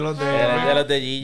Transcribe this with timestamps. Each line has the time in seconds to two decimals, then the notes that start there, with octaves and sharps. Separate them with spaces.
0.18 C#4
0.46 B3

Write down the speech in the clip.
los de. él es de los de Gigi.